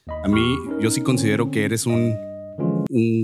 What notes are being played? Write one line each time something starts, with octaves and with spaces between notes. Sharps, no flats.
D#2 D#5 B5
E2 G4 B5 C#6 F6
C#4 D#4 A#4
D3 C4 C#4
G2 D#5
D3 E3 F3 G#3 C#4 F4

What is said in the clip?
a mí yo sí considero que eres un, un